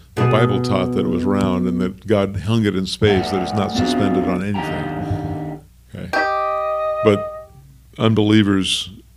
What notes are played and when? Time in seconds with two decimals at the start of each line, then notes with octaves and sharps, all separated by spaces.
0.17 B2 G#4
3.06 A3 A4 B4 D5 F#5
3.74 B3 C4 D4 F4 F#4 G#4
4.54 D3 D#3 G4 G5 A#5
6.13 G4 D#5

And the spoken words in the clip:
the Bible taught that it was round and that God hung it in space, that it's not suspended on anything. Okay? But unbelievers